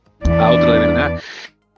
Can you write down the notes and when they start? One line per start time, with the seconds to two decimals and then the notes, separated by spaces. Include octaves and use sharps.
0.25 E2 E3 B3 D4 D5